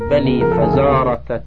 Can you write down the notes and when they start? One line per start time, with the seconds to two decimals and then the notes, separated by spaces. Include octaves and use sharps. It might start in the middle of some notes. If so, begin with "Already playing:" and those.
Already playing: A#4
0.09 B2
0.25 C#2
0.41 F3 A#4
0.52 A4
0.57 D2 G#4
0.73 C3 A4
0.90 A#3